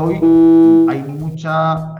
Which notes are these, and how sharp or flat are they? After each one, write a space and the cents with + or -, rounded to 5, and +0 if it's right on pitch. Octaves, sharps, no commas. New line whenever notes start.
E3 -5